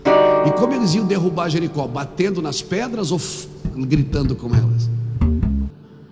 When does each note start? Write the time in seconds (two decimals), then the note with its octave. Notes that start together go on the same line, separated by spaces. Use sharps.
0.05 D3 G3 D#4 F#4 G4 D5
3.65 D#3
3.95 C#3
4.12 D1
4.25 F4
4.53 A#2
5.21 D#2
5.43 C#2